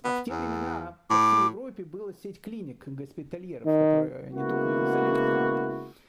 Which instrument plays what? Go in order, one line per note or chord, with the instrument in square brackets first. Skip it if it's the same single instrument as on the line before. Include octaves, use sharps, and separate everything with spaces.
[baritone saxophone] B3
E2
[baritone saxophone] A2 [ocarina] D6
[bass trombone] D#3
[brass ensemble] C#3 G#3 A#3 B3 E4 F#4